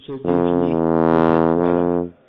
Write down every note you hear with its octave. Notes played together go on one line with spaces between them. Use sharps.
F2
E2
F2